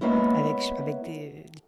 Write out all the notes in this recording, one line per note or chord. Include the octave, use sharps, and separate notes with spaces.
G#3 A#3 B3 C#4 E4